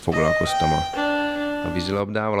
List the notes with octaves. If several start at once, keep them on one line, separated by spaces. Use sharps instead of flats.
D#5
G5
D4
D4